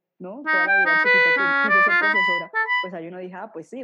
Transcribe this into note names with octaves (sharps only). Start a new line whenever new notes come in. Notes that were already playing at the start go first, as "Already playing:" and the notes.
D#4
G5
D#4
B4
C#4
D5
F4
D#4
B5
A4
B5